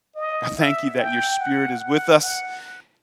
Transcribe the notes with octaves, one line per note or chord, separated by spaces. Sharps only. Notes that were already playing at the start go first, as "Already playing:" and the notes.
D#5
E5
G5
F#5
F#5
F#5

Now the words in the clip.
I thank you that your spirit is with us